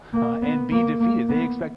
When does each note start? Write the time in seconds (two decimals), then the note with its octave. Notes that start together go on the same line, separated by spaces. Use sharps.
0.13 A#3
0.42 B3
0.71 A#3
1.00 A#3
1.29 B3